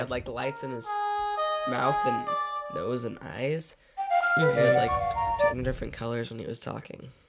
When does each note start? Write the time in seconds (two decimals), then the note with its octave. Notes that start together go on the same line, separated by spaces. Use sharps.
0.43 A#4
0.86 G#4
1.37 D#5
1.81 G#4
2.27 D5
3.98 G5
4.10 F5
4.22 F6
4.41 B4
4.55 D5
4.74 F#5
4.88 C#6
4.99 F5
5.15 A#5
5.39 D5